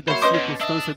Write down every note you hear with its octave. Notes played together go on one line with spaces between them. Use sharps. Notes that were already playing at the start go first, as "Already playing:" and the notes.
F#3 A#3 C5 C#5 E5 B5
C#4 B4 D#5 C6 D6 D#6
B2 C#5
D4 D#5 E5 A5